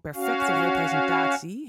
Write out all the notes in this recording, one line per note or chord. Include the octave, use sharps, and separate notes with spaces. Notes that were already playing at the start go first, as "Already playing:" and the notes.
C#4 F#4 F5